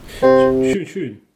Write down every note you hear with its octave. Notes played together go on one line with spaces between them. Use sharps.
C3 C4